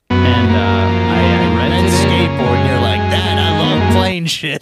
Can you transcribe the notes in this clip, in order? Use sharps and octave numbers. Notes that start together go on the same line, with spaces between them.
F#2 B3
F#2
A#3
F#2
F3
F2
F2
F2
C#3
C#3
A#3
F#2 G#3
F#2
F#2
F#2 G#3
D#3
B3
A#3
F#2 G#3
A#3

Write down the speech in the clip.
And uh, I, I your red rented it. skateboard and you're like, Dad, I love plain shit.